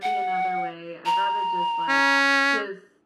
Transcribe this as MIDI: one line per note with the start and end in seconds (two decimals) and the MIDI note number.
0.02 0.67 78
1.06 2.18 82
1.88 2.61 61